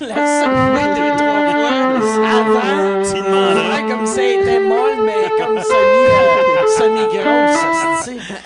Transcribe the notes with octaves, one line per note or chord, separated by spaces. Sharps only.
D4
C4
D4
C4
A3
G3
G3
A3
G4
A4
C5
A4
D4
E4